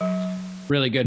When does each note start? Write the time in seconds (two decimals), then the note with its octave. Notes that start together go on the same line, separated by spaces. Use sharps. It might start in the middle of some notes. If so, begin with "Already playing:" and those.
0.01 F#3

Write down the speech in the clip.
Really good.